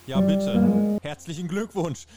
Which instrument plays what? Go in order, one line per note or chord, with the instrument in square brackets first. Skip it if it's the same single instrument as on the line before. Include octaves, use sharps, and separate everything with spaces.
[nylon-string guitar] G3
A#3
G#3